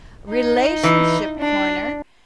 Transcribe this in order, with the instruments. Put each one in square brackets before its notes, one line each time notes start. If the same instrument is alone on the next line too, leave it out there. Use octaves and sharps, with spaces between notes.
[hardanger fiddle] D#4
[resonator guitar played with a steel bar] E3
[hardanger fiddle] D4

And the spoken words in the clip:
relationship corner